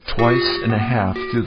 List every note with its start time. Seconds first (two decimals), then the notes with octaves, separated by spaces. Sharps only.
0.19 F4 G4
0.70 A#3
1.16 F#4